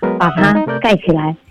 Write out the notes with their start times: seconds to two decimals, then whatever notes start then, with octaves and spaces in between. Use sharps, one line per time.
0.02 F#3 G#3 B3 A#4 B4
0.21 E5 F#5 D#6 E6
0.37 D2 D#3 D#4 E5 G#6
0.55 D#4 D#5
0.66 C3 A3 A#4 D5 G6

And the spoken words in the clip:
把它盖起来。